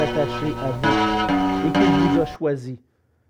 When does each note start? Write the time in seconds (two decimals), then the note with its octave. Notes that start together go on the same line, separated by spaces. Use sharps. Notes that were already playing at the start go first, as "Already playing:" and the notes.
Already playing: A#2
0.83 G#2
1.29 F#2
1.75 F#2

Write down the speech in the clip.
attaché à vous et qu'il vous a choisi,